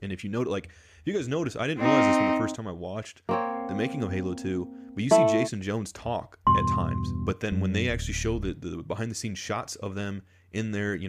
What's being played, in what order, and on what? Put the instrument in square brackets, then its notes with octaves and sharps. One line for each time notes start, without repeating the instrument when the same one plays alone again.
[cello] C4 D#4
[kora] A#3 C4 C#5
A3 E4
[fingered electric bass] E2 G2 B2 [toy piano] C6
[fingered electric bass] F#2
D1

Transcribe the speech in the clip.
And if you note, like, if you guys notice, I didn't realize this when the first time I watched the making of Halo 2, but you see Jason Jones talk at times, but then when they actually show the, the behind the scenes shots of them in there, you